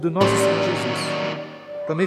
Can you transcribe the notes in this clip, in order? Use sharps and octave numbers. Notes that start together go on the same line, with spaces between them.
D#2 A2 F#3 C#4 G4 C5 D5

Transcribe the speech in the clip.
do nosso Senhor Jesus também